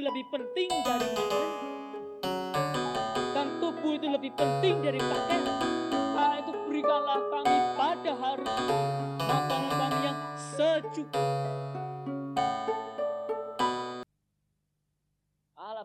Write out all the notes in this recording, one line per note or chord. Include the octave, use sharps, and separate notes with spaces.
B5
B4
E4 F#5
B3
A3 B4
G#3
G#3 D5
C#4
G#4
F#3 C#4
D3 C#5
B2
G#5
A2
B2 G#4
E4
E5
G#5
C#3 B4
G#4
B2 B4
A2
B2 C#4
A2
B2 E4
A2 C#4
A5
G#4
D5
G#4
B2 F#5
A5
B4
F#4
A2
B2
C#3 A4
C#4
E3
D3 F#4
E3
C#4
D3
D3 E5
B5
C#5
A4
C#3 B4
E5
F#4
C#4
A2 F#5
A4
D5
A4
B2 B5